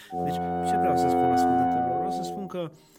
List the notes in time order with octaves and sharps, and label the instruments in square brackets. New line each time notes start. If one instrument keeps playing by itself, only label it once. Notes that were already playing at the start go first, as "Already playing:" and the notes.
[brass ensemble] F2 F#5